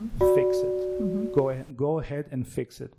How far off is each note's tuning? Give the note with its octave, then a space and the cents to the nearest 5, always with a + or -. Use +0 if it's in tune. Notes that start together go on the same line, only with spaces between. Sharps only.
F#4 +0 D5 +0